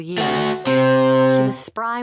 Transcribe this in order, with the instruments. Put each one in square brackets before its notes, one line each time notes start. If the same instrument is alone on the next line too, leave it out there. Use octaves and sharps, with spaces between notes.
[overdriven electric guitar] A3 F#4
[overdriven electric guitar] C3 [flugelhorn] C5